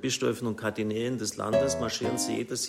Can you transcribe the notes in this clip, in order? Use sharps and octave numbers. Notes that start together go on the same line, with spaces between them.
E2 C#5 E5
C4 D#4 F5